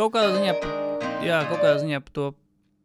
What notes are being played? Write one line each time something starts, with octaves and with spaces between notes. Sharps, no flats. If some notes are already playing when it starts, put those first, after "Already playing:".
D#3 G#3 D4 D#5
C5
A#4
D#3 G#3 D4 A#4
A#2 F3 C4 D#4
A#2 F3 D#4
D5
D#5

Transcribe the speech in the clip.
Kaut kādā ziņā, jā, kaut kādā ziņā par to,